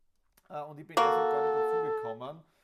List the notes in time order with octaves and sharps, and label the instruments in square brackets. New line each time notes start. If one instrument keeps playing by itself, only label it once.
[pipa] A#3 F#4 [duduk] A4